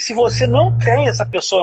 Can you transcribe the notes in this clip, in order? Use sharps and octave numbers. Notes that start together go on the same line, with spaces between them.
C2 A#2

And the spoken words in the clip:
se você não tem essa pessoa